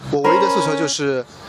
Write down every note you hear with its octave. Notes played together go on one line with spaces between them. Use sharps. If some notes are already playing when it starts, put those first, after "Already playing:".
C#4 A#4 C5 B5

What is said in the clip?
我唯一的诉求就是，